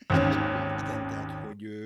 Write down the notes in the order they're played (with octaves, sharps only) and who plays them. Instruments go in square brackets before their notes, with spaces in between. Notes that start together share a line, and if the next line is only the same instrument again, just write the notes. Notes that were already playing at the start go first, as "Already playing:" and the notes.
[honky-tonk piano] G#1 D#2 C#4